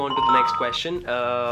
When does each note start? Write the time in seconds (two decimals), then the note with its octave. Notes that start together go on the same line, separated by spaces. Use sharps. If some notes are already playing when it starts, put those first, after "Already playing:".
0.10 C6
0.16 A#5
0.23 C6
0.29 E6
0.35 D#6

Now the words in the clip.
on to the next question